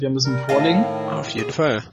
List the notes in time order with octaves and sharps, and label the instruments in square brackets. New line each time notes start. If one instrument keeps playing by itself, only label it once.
[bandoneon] G3 A#4
[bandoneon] A2 D#3 [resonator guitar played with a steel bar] D#5 F5 A5
[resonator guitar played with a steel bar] G#4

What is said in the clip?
wir müssen vorlegen. Auf jeden Fall.